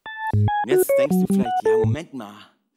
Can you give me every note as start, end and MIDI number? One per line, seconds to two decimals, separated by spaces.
0.06 0.30 81
0.33 0.48 44
0.48 0.64 80
0.71 0.83 66
0.89 1.05 73
1.10 1.25 54
1.30 1.42 55
1.45 1.60 78
1.65 1.84 69
1.84 1.94 45